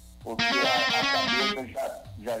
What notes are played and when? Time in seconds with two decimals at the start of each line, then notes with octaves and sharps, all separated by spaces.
0.40 A#3
0.52 C#4
0.65 C4
0.77 C4
0.90 A#3
1.02 C#4
1.14 C4
1.28 A#3
1.40 G#3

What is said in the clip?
porque a, a cabeça já, já,